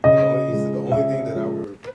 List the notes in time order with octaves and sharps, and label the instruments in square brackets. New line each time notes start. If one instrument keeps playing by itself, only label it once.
[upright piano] C#3 [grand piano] D#5
[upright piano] F3 G#3
[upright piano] C#3 [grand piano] E5
[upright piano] F3 G#3